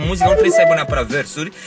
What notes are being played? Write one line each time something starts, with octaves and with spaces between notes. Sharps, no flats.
F#5
D5
A4
F4
E5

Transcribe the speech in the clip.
muzica nu trebuie să aibă neapărat versuri,